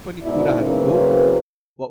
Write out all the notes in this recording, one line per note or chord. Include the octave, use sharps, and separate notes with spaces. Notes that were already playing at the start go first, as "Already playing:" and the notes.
G#2 B2 E4 D5
F#2 C#3 A#3 C4 E4 B4